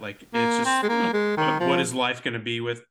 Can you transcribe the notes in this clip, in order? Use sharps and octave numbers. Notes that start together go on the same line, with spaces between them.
A#3
C4
G#3
A#3
G#3
D#3
F3